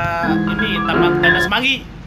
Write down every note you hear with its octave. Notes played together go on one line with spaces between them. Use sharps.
G#2 E3 G#6
F6
G#6
D6
E6
D2 D3 F3 F6
A6
G#6